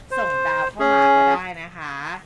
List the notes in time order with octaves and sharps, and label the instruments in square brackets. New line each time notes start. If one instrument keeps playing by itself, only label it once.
[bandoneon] C5
C#4 G#4